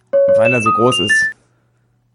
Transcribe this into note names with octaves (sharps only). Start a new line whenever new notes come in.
C#5
C#5
E7
D#6
F7
A6